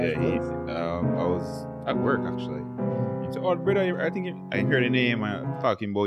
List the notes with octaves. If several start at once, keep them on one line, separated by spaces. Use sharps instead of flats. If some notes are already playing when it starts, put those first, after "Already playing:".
E2 C#3 F3
C#3 E3 A3 C4 D#4
B2 G3 B3 D#4
C3 E3 G3 C4
F#2 C#3 F#3
C3 F3 G#3 B3 E4
C#3 E3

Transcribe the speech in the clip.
Yeah, he, articles? um, I was at work actually. Mhm. And so, oh, brother, I- I think you- I heard the name and talking about